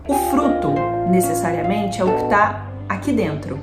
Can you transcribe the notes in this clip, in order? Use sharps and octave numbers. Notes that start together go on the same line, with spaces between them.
F4 G4 G#5
A#4 D#5
C5
C#4
F5
B2 D4 A4 A5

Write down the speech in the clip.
O fruto, necessariamente, é o que tá aqui dentro.